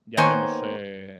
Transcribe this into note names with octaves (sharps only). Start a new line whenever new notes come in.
D#3 A#3 B3 C5 C#5 G#5